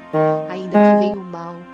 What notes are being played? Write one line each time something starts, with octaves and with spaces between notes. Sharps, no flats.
D#3
G#3